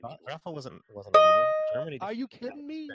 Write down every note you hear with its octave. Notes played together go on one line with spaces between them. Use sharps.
D#5